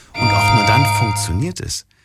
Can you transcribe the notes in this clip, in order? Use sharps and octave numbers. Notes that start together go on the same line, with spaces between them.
G#2 D#4 F5 D7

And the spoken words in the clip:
Und auch nur dann funktioniert es.